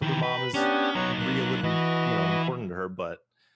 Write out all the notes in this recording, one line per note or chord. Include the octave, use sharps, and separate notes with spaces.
D#3 E3 G5 A#5
B4
B3 C#4 D4 G4
F#3 B3 D#4 C#5 A#5
A#3 F#6
E3 F#4 B4 D#5